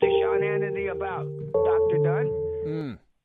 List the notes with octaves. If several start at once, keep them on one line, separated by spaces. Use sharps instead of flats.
E2 G4 A#4
D3
E2
D3
E2 A4 C#5
D3
E2